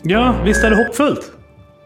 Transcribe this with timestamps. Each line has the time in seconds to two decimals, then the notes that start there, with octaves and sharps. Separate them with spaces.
0.14 A#1 C5
0.51 C#5 G6 G#6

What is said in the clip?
Ja, visst är det hoppfullt?